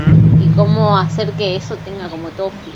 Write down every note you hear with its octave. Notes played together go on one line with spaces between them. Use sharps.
A2 D#3 E3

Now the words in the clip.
Y cómo hacer que eso tenga como todo